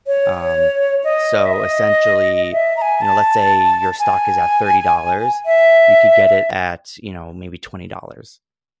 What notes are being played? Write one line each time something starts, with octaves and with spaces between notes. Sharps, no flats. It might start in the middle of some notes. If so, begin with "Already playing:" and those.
C#5
D#5
E5
D#5
E5
A#5
G#5
A5
G#5
E5